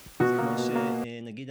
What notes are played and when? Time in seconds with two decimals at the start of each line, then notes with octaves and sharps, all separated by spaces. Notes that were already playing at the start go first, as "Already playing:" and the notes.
0.20 B2 F#4
0.38 A#3
0.57 B2
0.75 A#3